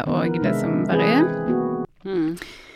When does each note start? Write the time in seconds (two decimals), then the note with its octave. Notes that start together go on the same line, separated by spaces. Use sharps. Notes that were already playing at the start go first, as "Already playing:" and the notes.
0.06 D#3 B3 B4
0.26 A#4
0.41 C3 G#3 D4 E5
0.91 E3 C4 G#4 B4
1.46 A#3 B3 F#4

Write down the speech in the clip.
og det som verre er. Mm.